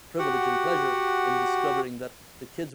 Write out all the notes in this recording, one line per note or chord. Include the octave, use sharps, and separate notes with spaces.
F#4 G4 F#5